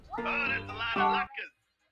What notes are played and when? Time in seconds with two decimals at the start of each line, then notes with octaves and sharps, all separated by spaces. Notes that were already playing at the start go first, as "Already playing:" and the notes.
0.18 F3 A#3 F4
0.46 G2
0.69 G5
0.96 G3 D4 A4 F#5 C#6 D6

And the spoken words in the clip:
What Oh, that's a lot of latkes.